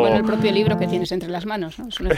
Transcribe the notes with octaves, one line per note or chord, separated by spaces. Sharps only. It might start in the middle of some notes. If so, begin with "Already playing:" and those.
A3
F3
F3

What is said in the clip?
Bueno, el propio libro que tienes entre las manos, ¿no?